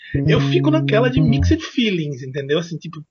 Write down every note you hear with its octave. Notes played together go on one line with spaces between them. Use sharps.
C#3
D#3
C#3
D#3
C#3
F2